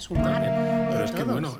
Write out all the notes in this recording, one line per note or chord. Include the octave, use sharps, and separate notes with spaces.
D3 F#3 A#3 E5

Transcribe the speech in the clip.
sumar. También. eh, Pero es que, bueno,